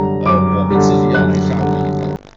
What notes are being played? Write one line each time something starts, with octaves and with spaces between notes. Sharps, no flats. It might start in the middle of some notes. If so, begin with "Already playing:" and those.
Already playing: F#2 D3 G3 A#5
F#2 D6
D3 G3
F#2 F#6
D3 G3